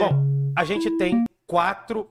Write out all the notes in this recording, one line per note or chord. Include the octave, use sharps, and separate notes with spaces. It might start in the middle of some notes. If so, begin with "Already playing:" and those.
C#3
C#6
E4
A#3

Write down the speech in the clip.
Bom, a gente tem quatro.